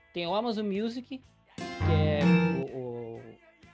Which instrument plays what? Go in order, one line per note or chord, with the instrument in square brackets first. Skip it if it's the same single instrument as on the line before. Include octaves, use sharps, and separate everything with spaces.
[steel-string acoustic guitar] C4 F4
[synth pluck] F#2 D#3 G#3
[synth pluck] E3 E7 [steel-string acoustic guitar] F3 A#4